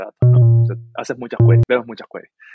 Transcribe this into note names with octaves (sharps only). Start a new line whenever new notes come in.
B2
B2
A#2
A#2